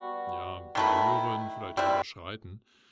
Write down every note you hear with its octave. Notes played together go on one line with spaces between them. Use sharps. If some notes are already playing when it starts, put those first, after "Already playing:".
Already playing: G3 B3 F#4
D#3 A3 E4 B4
G3 C4 E4 B4